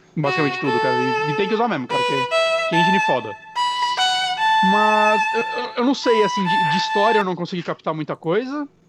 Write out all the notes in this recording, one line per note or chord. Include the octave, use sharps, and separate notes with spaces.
F#4
A4
B4
E5
A5
B5
F#5
A5
B5
A5
A5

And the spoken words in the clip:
Basicamente tudo, cara. E, e tem que usar mesmo, cara, que, que engine foda. Mas eu, eu- não sei, assim, de, de história eu não consegui captar muita coisa.